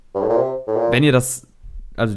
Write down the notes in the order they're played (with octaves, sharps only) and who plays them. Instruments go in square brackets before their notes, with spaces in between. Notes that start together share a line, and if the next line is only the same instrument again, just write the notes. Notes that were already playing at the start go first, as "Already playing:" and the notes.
[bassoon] G2
A2
A#2
C3
A2
A#2